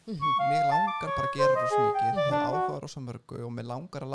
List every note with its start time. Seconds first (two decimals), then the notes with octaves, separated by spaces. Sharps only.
0.22 C#6
0.39 F5
0.72 A5
0.88 D6
1.06 C#5
1.39 C5
1.56 D#5
1.71 G#4
1.95 G5
2.16 D5
2.31 D4
2.51 F#4